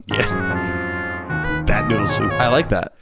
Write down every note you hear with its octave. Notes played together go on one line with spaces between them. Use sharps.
G#2 G#3 A#4
F#2 F#3 G#4
F#4
F2 F3 F4
D#2 D#3 F#4
B4
D#2 D#3
B1 B2 D#5
A#2 C#5
D#5
G#2 C#5
D#5
A#2 C#5
C#5